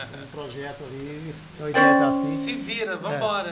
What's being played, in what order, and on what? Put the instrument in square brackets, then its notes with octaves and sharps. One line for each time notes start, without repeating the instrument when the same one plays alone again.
[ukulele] C#4 C5 D5 G5